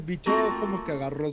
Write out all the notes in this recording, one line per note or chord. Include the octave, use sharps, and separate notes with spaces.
A3 A#3 C4 F4 F#4 A4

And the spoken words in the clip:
bicho como que agarró